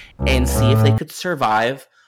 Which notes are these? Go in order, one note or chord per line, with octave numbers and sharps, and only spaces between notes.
C#2
A2